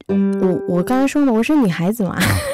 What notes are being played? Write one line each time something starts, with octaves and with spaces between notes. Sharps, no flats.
G3 D5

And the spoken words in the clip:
我我刚才说了，我是女孩子嘛，